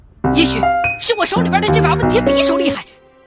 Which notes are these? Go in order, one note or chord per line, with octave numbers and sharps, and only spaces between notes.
C2
F5
D#7
F2
D#2
B1
C#4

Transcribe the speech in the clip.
也许是我手里边的这把问天匕首厉害。